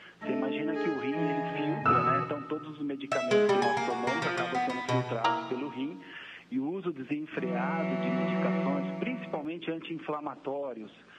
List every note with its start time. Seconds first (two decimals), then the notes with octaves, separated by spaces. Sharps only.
0.22 A3 D4 A4 D#5
0.74 G#4
1.13 E3 G#4 D#5 G#5
1.53 D3
1.86 B2 D#3 E3 F#4 D#6 E6
3.12 E5
3.31 G#3
3.49 G3
3.62 G#5
3.77 A#3
3.90 F#4
4.07 A#3
4.22 F3
4.37 F3
4.55 B3
4.70 B3
4.89 B2
5.24 A#3 E4 A#5
7.37 E3 F#3